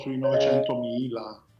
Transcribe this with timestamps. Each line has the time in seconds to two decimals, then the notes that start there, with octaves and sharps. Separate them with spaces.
0.24 C#5
0.34 C#3 D#5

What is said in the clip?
sui 900.000.